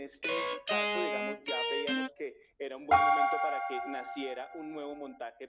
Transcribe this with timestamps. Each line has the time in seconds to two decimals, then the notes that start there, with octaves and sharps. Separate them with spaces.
0.24 B4 C#5
0.69 G#4 D#5
1.48 A#4
1.89 C4
2.91 F5 G5 C#6